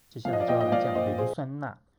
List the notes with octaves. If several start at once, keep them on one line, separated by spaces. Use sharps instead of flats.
F3 F5
D#5
D5 F5
A#2 D#5 G5
D#5
F3 D5 F5
A#2 C5 D#5
G#4 C5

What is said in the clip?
接下来就要来讲磷酸钠。